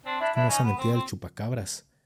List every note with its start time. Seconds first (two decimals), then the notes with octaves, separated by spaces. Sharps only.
0.06 C4 D4
0.20 D4 E4
0.35 D4 E4
0.48 C#4 D#4
0.64 B3
0.78 C4
0.92 C4